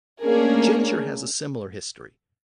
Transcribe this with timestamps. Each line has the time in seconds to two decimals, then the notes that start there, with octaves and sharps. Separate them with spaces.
0.23 A3 A#3 C#4 D4 G#4 A#4